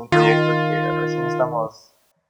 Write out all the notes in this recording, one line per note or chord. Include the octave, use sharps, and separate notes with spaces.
D#3 F4